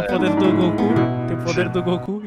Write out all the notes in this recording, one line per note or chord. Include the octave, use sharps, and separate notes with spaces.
B3
G#2
D4
G#2
A2 C#3
G#3
B3
A2
B2 E4